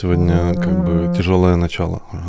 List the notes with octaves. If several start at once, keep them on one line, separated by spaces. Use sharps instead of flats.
D3
D#3
F3
F3
F#3
F3